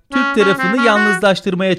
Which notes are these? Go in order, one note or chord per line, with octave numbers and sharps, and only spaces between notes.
C#4
C#4
C4
C#4
F#4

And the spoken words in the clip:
Türk tarafını yalnızlaştırmaya